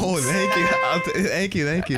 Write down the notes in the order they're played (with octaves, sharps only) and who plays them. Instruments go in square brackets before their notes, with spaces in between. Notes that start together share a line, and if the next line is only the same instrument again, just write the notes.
[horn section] C5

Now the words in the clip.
Oh, thank you. T- thank you, thank you.